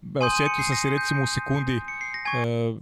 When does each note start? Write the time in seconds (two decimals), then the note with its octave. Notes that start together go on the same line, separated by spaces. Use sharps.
0.21 G#5 C6 D#6 G6 D#7
0.33 D#7
0.46 C#7
0.59 C7
0.72 A#6
0.98 G6
1.88 C#7
2.01 C7
2.14 A#6
2.25 G#5 C#6 G#6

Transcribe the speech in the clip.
evo, setio sam se recimo u sekundi e,